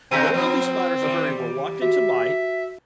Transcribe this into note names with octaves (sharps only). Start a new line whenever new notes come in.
B2 D3 C4 F#4 G6 B6 D#7
F3 B3
D#2 G3
F#4 E5